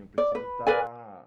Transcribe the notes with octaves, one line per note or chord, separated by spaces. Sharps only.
D5
B4
A#4 B4 D5 G#5